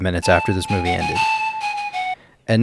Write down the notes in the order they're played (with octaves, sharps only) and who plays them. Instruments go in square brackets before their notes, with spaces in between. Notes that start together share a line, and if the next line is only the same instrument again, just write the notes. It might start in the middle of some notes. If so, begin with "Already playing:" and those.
[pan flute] A5
G#5
F#5
G#5
A5
G#5
G#5
F#5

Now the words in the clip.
minutes after this movie ended. And